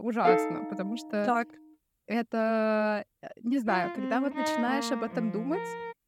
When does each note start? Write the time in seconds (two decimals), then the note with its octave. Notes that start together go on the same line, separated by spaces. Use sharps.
0.25 D#4 A4 F5
3.68 F4
3.99 C4
4.35 D#4
4.70 A#3
5.10 F3
5.53 A#4